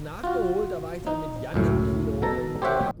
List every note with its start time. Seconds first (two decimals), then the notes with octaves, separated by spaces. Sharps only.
0.24 F4 F#4
1.07 D#4
1.54 C#2 F#2 A2
2.22 B2 A4 A#5
2.62 G4 C5 C#5 E5 F#5 G5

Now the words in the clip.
nachgeholt. Da war ich dann mit Jan im Kino und äh, habe